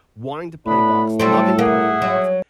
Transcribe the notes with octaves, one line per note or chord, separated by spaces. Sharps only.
A2 B3 D4 B5
F#3 G3 C4 A4
A#3 G#4 E5 F#5
F#3